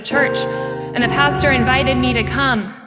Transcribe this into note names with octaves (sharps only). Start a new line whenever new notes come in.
D#2 C3 A#4 C5
B1 C#3 F4 F#4
E2 B2 G#3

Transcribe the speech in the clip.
church. And the pastor invited me to come,